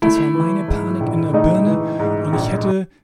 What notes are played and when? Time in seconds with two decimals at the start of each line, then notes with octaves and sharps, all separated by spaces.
0.02 A3 E4
0.35 E3
0.68 G#2
1.00 A#1
1.33 A3 D#4
1.67 E3
1.99 G#2
2.32 A#1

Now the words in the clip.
Das war meine Panik in der Birne. Und ich hätte,